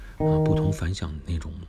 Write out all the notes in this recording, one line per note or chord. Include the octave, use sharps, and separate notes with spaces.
D#3